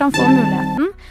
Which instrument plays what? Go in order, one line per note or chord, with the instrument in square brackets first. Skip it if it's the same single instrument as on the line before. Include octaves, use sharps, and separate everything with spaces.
[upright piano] D#3 G3 C4 [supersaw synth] A5